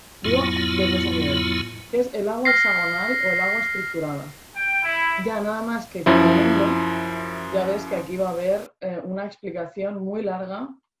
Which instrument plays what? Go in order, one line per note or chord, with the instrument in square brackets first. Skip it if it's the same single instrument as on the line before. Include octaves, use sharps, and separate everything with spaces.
[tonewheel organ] F2 A2 F#3 B3 E4 F4
[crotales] F6 A#6 C7
[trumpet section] G5
E4
[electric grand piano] F#2 F3 E4